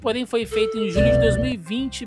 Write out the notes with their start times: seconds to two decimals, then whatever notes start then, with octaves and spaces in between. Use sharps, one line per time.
0.51 A4
0.95 F1 C2 B2 D5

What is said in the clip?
porém, foi feito em julho de 2020,